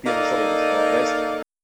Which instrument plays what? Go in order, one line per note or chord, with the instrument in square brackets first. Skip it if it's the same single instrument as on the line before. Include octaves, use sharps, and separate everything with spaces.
[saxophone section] A#3 D#4 A4 D5 D#5 F5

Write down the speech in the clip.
pienso regresar a esto.